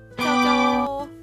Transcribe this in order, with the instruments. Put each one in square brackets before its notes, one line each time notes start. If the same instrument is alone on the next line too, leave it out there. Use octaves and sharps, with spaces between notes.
[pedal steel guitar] B3 [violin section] G5 B5 D6